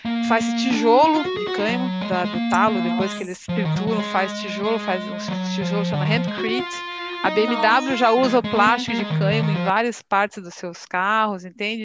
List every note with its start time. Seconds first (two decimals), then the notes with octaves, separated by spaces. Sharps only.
0.05 A#3
0.71 D4
1.04 D#4
1.14 F4
1.25 F#4
1.37 G#4
1.47 F#4
1.58 D#4
1.69 F#3
2.01 G#3
2.12 G#3
2.24 G#3
2.35 A#3
2.67 A#3
3.00 G#3
3.49 F3
3.65 D#3
3.76 F#3
3.87 F#3
3.98 G#3
4.64 G#3
5.28 F#3
5.62 F3
5.93 D3
6.05 D#3
6.15 F3
6.27 G#3
6.38 F#4
6.49 F#4
6.60 F4
7.25 D#4
7.90 F4
8.23 G#3
8.44 G#3
8.55 A#3
8.67 B3
8.88 A#3
8.99 G#3
9.10 D#3
9.21 D#3
9.32 D3
9.43 D#3
9.54 F3